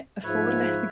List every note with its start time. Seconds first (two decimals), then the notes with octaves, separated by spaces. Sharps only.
0.24 G#2 F3 B4 C#5 E5